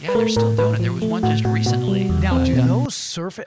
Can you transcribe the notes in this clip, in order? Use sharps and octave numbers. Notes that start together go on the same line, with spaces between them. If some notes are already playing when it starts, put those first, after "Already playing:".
B4
A3 A#4
A2 A#4
A2 B4
F3
A3
A2 F#4
A2 F#4
B2 F#4
G3
E2
C4
B2